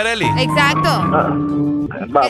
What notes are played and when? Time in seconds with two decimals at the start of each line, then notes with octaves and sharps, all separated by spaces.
0.23 D#3 A#5
0.49 F#2 C6
0.75 D#3 C#6
1.01 F#2 D6
1.26 D3
1.53 D3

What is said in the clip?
Areli? Exacto. Ah, va-